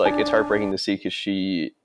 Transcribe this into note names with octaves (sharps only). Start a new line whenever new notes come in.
D4 G#5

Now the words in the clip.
like it's heartbreaking to see because she.